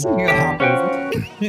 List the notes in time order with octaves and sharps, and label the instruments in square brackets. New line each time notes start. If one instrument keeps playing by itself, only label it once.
[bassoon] A2
[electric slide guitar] E2 D3 G4
[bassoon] F3 [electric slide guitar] C#4 F#4 G5